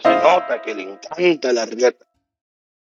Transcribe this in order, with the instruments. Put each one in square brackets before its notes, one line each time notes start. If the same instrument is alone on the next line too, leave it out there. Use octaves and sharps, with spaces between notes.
[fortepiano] E4 C5 D#5 F5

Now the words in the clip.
se nota que le encanta la rieta.